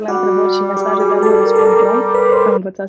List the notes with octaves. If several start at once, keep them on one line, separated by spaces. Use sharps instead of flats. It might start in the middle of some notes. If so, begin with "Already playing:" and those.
G3 F#4
G4
G#4
A4
A#4
A4
A#4
B4
C5